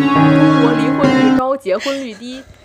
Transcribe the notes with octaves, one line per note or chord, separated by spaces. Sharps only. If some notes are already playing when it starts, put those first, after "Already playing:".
Already playing: D3 C#4
D#3
D3 C4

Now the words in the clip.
中国离婚率高，结婚率低，